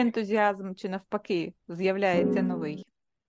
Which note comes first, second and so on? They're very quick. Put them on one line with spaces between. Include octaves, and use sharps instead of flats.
F#3 C#4 G#3 B3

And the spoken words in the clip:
ентузіазм, чи навпаки з'являється новий?